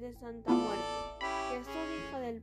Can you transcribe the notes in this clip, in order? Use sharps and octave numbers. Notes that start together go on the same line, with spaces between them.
E3 B3 F4 A4 D5
C#4 E4 G4 B5
C#4 G#4